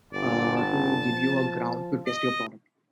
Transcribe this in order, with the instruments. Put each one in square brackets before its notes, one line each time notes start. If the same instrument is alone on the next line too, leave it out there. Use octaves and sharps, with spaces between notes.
[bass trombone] G1 [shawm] D5
[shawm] A5
[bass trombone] F3
[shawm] D#5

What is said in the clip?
uh, to give you a ground to test your product.